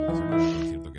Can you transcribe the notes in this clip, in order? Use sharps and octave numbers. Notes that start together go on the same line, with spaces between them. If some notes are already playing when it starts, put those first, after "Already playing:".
Already playing: D#4
E3
E4